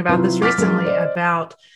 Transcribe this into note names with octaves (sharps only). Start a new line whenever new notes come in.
C3 F#3 E4 F4 B4
D6 F6 A6 B6
F#3 G#3 A#3 C#4
C5 D5 D#5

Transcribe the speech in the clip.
about this recently about